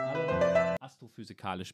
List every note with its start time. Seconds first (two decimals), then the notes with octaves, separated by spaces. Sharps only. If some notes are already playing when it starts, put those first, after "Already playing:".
Already playing: C3 E5
0.15 B4
0.28 F2 C5
0.41 D5
0.55 E5